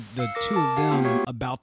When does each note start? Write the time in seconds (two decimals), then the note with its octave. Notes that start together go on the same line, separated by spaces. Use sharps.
0.19 F5 E6 C#7
0.35 A#4 D6 A#6
0.54 A5 D6
0.77 G4 F5 F#5
0.90 A#3 B3 F4 G4 G5
1.04 A3 B3 F#4 G4 C#5 C#6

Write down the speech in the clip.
the two of them about